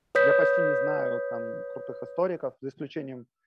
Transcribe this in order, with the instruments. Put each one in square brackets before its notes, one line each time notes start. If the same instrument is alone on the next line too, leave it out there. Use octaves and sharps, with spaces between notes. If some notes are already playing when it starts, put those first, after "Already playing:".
[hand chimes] B4 C#5 D#6 G6 B6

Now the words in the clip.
я почти не знаю там крутых историков, за исключением